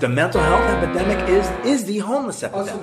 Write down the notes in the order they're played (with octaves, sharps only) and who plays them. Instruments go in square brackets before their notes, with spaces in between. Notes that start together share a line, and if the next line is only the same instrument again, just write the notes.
[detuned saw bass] B1 [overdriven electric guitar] C4 F4 [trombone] A#4
[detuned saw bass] A#1 [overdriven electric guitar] A#2 B3 [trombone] F#3